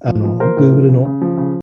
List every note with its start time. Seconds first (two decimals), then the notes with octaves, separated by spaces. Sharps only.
0.08 F3
0.24 F3
0.40 A#3 A#4 C5
0.57 A2
0.72 F3
0.89 C#3
1.05 C#3
1.21 F3
1.37 C#3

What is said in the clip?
あの、Google の、